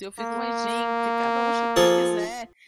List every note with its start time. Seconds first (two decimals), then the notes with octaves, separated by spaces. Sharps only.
0.20 A#3
1.76 F3 G#4 A4